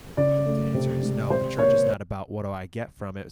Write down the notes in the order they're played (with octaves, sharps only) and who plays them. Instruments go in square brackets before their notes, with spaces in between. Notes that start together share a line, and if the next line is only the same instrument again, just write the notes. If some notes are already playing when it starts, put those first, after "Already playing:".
[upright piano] C#3 D5
A3
C3
G#3
C3 C5
A#3 C#5